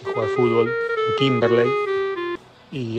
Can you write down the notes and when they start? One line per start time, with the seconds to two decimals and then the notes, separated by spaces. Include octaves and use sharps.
0.06 G4
0.14 G#4
0.22 G4
0.36 G#4
0.66 A#4
0.89 A#4
0.96 A4
1.19 G#4
1.41 F#4
1.64 G#4
1.86 G4
2.17 F4